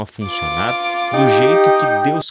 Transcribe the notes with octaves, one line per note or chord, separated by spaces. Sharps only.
F4 D6
D#4 G4 G5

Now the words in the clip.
a funcionar do jeito que Deus